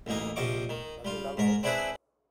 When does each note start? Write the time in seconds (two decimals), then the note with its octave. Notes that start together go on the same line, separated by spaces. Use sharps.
0.06 A1 D2 A#3 D#4 D#5
0.36 A#1 C3 F3 D#5 C#6 D6
0.69 D#3
1.05 G3 F4
1.37 G#2 A#4
1.63 C4 D4 E4 G#4 B4 C5